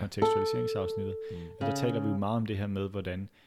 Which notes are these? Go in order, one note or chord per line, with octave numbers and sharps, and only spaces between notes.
A4
C#3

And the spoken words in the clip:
kontekstualiseringsafsnittet, Mm. at der taler vi jo meget om det her med hvordan